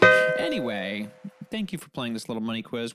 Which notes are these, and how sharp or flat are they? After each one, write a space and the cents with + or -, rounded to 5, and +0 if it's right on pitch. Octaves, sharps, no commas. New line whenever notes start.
C5 -35 D#5 +0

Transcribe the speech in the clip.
anyway, thank you for playing this little money quiz.